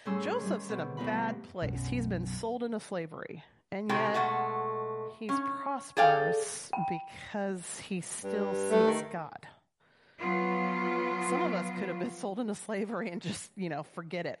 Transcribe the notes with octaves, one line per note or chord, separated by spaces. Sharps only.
A2 G3 C#4 G#4 C6 E6
D#3 G3
B2 C4
D2 B3 D#4 F4 B5
B1 F#2
A2 C3 C4 G5
B2 G#3 A3 F#4
C#4
G#4 A4 D5 F5 G5
G5
G2
A3
D#3
F3 F#3 B3 F4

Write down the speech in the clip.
Joseph's in a bad place. He's been sold into slavery and yet he's prosperous because he still seeks God. Some of us could have been sold into slavery and just, you know, forget it.